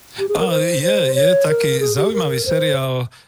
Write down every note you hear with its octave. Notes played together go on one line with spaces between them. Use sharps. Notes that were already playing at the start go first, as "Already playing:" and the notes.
G4
G#4
A#4
C5
C5
C#5
A#4
G#4
G4
A#4
C5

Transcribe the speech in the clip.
A je, je taký zaujímavý seriál,